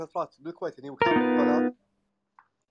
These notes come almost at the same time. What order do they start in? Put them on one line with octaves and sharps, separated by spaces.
A#4 F4 D#4 B3 B4